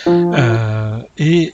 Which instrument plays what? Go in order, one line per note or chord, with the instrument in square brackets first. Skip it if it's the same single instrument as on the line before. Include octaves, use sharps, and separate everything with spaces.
[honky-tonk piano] F3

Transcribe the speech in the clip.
et